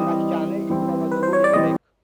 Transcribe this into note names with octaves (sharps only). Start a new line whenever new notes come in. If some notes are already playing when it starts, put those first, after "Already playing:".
Already playing: E3 G3 C4 E4 D#5
E3 G3 C4 E4
B4
C5
C#5
D5
E3 G3 C4 E4 D#5